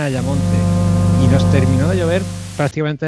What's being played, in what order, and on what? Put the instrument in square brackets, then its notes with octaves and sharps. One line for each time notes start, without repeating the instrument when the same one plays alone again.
[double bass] G1 F3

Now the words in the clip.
Ayamonte. Y nos terminó de llover prácticamente